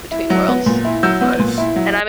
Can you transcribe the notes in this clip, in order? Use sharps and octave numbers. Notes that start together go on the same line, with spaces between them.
E4
F#3
B3
A#2
E4
F#3 E6 G6
B3
A#2
E4
F#3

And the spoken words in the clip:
Between Worlds Nice. and I'm